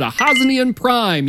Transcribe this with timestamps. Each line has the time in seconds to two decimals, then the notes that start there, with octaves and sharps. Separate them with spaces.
0.19 B6
0.27 C7
0.36 F#7